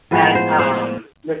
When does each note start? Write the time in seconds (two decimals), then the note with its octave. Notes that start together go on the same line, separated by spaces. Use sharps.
0.11 A2 F3 G#3 B3 B4
0.35 C5
0.59 C5